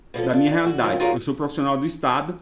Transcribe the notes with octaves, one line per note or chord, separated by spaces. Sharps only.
B2 F3 C#4 A4
D4 F4
D3
F#4
F2 D#3 F3 F#3 A#3 F4
F4 F#4 G#4 A#4 C#5 F5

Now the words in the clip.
da minha realidade. Eu sou profissional do Estado.